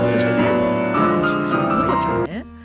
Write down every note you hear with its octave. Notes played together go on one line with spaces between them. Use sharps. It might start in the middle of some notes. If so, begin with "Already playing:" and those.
Already playing: A#2 F#3 B3 D4
A2 F#3 B3 D4
D3 F3 G#3 D6 E6
D#6 F6
C3 E3 G3 D#6 F6
D6 E6
A#5 C6
A#2 F3 A#3